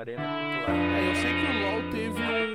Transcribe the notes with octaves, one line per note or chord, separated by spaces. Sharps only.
D3 E4
F2 C#3 F3 D4 D#4 F4 B4
E3 A#3 A#4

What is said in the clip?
arena circular. Uhum. É, eu sei que o. LoL teve um,